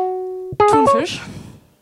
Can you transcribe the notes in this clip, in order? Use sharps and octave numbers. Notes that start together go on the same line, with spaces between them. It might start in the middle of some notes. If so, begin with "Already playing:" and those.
Already playing: F#4
G#4
A4
C#5